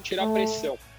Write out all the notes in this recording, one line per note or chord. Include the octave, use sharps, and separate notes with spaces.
A3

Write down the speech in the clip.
tirar pressão.